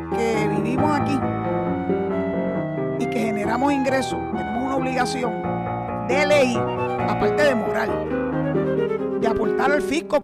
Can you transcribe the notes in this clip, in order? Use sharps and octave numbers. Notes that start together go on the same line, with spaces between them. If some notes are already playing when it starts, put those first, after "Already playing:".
Already playing: E2
G3 G5
D#3 G#5
G3
A1 G5
A1
A1 F#5
F3
F#2
G3
F#2 E5
F#1
D#3
C3
C3 F5
C3
E2 F#5
E2 G#5
B2 G5
E2
C#2 F#5
C3
E3 G5
G#3
F3 F#5
A#1
A#1
A#1
F#3 G5
B2
B2 F#5
A#5
B2 A5
G5
A#1 F#5
G#3
G#3 E5
G#3
D#2 D#5
A#4
C4 B4
D#3 C5
C#5
G3 D5
C5
G#3 A#4
A4
C4 G#4
G4
G#3 G4
G#3 F#4
G3 F#4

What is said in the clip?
que vivimos aquí y que generamos ingresos, tenemos una obligación de ley aparte de moral, de aportar al fisco